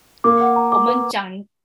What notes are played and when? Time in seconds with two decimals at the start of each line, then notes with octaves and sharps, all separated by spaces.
0.24 A#3 D6
0.41 F#5
0.56 A#5
0.72 D6
0.88 B4